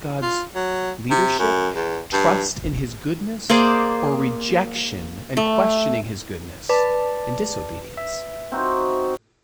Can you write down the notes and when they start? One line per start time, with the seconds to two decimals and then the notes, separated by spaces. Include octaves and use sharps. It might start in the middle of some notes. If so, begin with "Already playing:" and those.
0.22 F4
0.55 F#3
1.10 C3
1.39 F#2
1.75 E2
2.13 G2
3.49 A#3 G#4 C5 D5
5.37 A3
6.69 B4 D5 A5
7.97 E5
8.52 C4 D#4 F#4